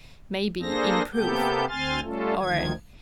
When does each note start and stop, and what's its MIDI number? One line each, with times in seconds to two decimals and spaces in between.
0.62 1.03 58
0.62 1.03 62
0.62 1.03 68
0.62 1.03 69
0.62 1.03 72
0.62 1.03 94
1.13 1.65 48
1.13 1.65 58
1.13 1.65 59
1.13 1.65 67
1.13 1.65 69
1.13 1.65 91
1.69 2.00 38
1.69 2.00 60
1.69 2.00 80
1.69 2.00 84
1.69 2.00 89
1.69 2.00 93
2.03 2.34 55
2.03 2.34 57
2.03 2.34 61
2.03 2.34 65
2.03 2.34 69
2.40 2.72 38
2.40 2.72 51
2.40 2.72 53
2.40 2.72 92